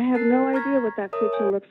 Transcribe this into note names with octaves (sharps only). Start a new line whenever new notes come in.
A#4 A5 F#6 A6 C7
A#5 C#6 F6 G#6 A#6 B6
A#4 C#5 E5 A5 D#6
C#5 G#5 G6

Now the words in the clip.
have no idea what that future looks